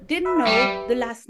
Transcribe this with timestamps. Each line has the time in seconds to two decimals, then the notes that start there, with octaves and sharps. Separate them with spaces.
0.25 B4 E5
0.36 B4 E5
0.47 G3 G4 B4